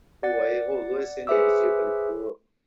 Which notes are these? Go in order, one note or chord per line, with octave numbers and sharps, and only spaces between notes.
D5 F#5 A6
G#4 B4 C5 E5 D6 E6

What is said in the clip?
pô, aí rolou essa energia. Eu falei, pô,